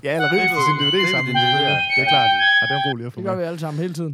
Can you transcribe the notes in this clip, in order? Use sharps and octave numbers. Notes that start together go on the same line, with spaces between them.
F#5
C#7
C6
F#7
C7
G5
D#7
C#7
G5
G#6
G5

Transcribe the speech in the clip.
ja, eller ribbet Ribbet- sin DVD sammen, DVD, ja. Det Ja, er klart. lige præcis. Ja, det var en god lige at få Det gør vi alle sammen hele tiden.